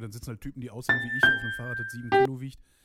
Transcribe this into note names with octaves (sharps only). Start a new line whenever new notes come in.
A6
G6
G4